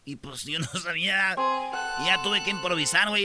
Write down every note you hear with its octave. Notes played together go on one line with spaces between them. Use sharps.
C4 G#4
A4 F#5 F#6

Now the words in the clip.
Y pues yo no sabía. Y ya tuve que improvisar, güey.